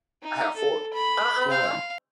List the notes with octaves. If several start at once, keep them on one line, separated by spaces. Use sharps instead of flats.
D#4
A4
B5
F5